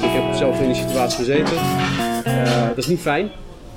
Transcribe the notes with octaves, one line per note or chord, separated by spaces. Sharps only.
B1 E4 F#4 G#4
C#3 F#3 G#3
C2 F#2 C#3 F#4
A#2 F5
C3 A#3 C4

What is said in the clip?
Ik heb zelf in die situatie gezeten. Uh, dat is niet fijn.